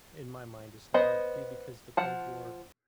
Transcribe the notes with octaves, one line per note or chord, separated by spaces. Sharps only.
B3 C5 D#5
F3 F#5 A5